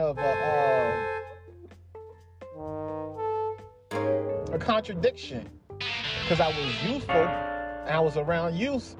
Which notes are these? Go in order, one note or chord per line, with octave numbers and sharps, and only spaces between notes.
A4 C5 G#5
D#3
A4
G#2 A#3 C#4
A#3 B3
D3 A3
E5 C6
C#5 G5
G#4 E5
A3
D4 G#4 C#5 F5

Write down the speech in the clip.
of a, a, a contradiction because I was youthful and I was around youth,